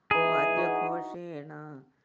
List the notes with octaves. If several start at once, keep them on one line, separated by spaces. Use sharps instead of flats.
E3 D#4 G#4
D#4 F#4 D#5